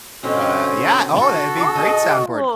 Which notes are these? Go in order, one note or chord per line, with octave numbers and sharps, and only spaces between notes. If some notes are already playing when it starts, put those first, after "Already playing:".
B2 D3 C4 C#4
F#4 A4
D#5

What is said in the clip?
Uh, yeah. Oh, that'd be a great soundboard Oh.